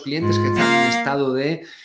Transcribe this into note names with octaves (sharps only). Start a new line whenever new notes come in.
G#2 F4
A#3 F5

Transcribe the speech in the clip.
clientes que están en estado de